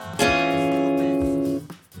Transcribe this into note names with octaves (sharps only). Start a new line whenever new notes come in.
E3 C#4 F4 G#4